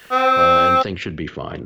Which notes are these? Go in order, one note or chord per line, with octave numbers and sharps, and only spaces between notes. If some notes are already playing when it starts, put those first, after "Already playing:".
C4